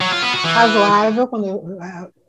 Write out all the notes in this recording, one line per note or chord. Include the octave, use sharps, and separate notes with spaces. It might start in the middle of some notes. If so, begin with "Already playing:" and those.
F#3
F4
B3
F#4
E3